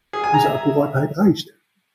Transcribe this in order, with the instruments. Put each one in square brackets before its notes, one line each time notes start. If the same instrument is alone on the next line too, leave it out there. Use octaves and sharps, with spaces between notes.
[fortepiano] G#4
G#5
A#5
E5